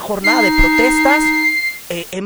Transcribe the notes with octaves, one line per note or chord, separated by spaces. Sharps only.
D#4 C7